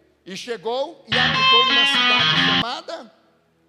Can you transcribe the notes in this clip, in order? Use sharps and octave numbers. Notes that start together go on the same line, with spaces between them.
D#2
C5
C#4
B3
D#3
F2